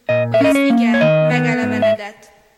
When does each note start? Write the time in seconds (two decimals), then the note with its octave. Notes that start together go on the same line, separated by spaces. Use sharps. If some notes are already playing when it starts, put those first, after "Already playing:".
0.09 A#2 D#5
0.34 E5
0.40 C#4 D#5
0.55 C#5
0.70 A#3
0.94 C#5
1.01 D#3 D#5
1.31 B3
1.62 G#2
1.82 E5